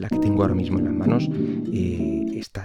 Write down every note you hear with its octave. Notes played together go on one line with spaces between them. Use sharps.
B2 F#3 B3 D#4
A#2 F#3 B3 D4
A2 F#3 A#3 D4
C3 D#3 G3 B3
A2 F#3 A#3 D4
A#2 F3 G#3
F#3 A3 C#4 E4